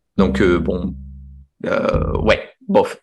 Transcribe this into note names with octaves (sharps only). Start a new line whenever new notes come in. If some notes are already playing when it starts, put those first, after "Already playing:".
C#2 G3
F#1 D#2